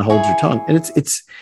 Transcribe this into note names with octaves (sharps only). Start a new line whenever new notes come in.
E4 G#4 C#5 G#5 C#6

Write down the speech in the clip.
of holds your tongue and it's it's